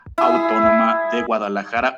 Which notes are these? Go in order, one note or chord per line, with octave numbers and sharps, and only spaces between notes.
E4 G#4